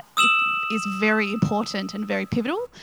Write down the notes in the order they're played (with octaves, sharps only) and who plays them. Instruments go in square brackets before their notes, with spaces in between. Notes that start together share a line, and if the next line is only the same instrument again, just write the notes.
[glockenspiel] D#6 E6 E7 F#7